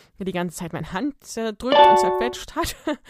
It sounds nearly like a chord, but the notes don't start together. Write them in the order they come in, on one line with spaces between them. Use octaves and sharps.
D5 A5 F#4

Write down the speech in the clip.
der die ganze Zeit meine Hand zerdrückt und zerquetscht hat.